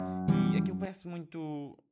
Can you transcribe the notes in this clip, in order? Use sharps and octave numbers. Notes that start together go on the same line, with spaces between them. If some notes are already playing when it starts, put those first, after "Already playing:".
Already playing: F#2
E3 G3